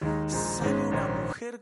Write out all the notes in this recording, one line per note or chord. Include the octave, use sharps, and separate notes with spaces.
D#2 D#3 G#3 D#4
A#1 A#2 G#3 D#4
G#1 G#2 G#3 C#4
A#1 G#2 D#3 C#4